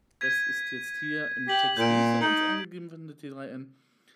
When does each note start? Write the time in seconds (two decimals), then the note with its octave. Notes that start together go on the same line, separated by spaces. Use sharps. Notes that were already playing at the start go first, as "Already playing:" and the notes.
0.21 G#6 B6 D#7
1.48 G4 B6 F#7
1.77 A#2 G6 D7
2.21 D#4 F#7